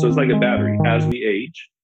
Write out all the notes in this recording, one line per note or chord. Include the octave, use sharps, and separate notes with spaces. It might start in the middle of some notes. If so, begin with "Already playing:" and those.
Already playing: D#3
C4
G#3
G#2
D#3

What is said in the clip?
So it's like a battery. As we age,